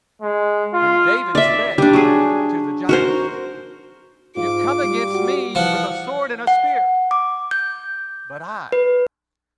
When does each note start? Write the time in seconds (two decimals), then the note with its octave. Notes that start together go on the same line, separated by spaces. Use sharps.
0.22 G#3
0.74 F4
1.35 D5 E5
1.78 G3 D4
1.93 F#3 G#4
2.89 F#4 A#4 C5
4.37 G#2 F4 D6
4.84 G3
5.13 F#4
5.55 E3 F3 F#5
6.47 F#5
7.11 D6
7.51 G6
8.72 B4